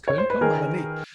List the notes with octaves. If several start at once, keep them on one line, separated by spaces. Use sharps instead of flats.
C#5
C5
B4
D#3 G#4 A#4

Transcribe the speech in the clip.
Köln kommen? Aber nee.